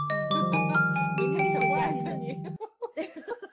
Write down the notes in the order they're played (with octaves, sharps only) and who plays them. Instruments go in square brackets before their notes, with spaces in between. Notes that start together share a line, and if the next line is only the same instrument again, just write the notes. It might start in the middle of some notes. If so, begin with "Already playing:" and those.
Already playing: [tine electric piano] D3 [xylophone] D6
[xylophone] D#5
[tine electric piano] G3 [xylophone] D6
[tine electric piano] F3
[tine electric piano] D#3 [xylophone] G#5
[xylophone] F6
G#5
G4
G5
G5